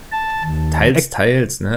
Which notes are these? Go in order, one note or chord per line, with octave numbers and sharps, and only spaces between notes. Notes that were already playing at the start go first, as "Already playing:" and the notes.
A5
D#2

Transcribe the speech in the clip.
teils, teils, ne?